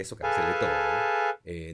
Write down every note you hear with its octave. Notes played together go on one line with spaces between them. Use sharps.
G#4 A4 B4 F5 G#5 A5